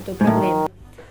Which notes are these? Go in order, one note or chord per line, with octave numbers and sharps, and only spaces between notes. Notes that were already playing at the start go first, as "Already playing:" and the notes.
G#2
A2 D#3